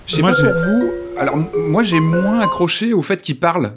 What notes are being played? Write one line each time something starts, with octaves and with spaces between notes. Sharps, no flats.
A4
B4
B4
C#5
F4
F#5
A4
G#4
C6
C5
D4
C6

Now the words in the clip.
Je sais pas pour vous. Alors moi j'ai moins accroché au fait qu'il parle.